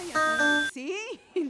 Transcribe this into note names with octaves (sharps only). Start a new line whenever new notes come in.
D#4 G6
D4 G6